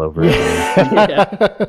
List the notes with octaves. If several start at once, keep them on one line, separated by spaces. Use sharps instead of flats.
F#3 A3 C4 D4 G4
F#5 A5